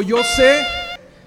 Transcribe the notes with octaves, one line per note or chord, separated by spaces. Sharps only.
F5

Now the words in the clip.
yo sé,